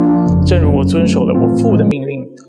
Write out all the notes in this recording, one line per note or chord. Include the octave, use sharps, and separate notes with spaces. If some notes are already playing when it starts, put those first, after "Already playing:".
Already playing: F3 A#3 D4 F4
G1 F2 C#3
F#2 D3 F#3 A#3 C#4
G2 D#3 F#3 A3 C4
A2 E3 A3 C4 F4
A2 F3 G#3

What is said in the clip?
正如我遵守了我父的命令，